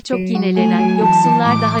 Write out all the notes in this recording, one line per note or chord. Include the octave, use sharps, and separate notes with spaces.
F#3
F#4
A3 G#5
F#3
E3 A5
E3
A2 D6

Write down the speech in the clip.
çok yinelenen, yoksullar daha